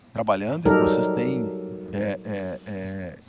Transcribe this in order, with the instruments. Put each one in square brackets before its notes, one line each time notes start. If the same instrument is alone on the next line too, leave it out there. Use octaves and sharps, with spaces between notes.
[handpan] F#3 G3 D#4 G4 A4 A#4